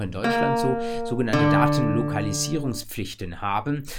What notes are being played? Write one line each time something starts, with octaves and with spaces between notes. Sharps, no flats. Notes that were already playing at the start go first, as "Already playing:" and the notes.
A#3
D3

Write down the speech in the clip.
in Deutschland so, sogenannte Datenlokalisierungspflichten haben.